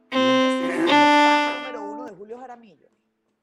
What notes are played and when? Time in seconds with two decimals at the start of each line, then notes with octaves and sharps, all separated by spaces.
0.12 C4
0.87 D4